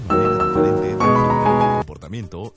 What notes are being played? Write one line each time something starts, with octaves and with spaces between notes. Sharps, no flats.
D#3 F#3 A#3 E6
E6
E6
D#3 F#3 A#3
B2 G#3 C#6
B5
A#5
B2 G#3 G#5
G#5